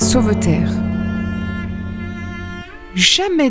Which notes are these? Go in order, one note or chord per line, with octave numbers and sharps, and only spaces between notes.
F1 F#2 F#3 A3